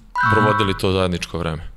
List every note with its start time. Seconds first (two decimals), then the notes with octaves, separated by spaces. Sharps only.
0.16 B5
0.18 F#6
0.21 G6
0.23 E6
0.26 C#6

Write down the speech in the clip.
Mhm. Provodili to zajedničko vreme.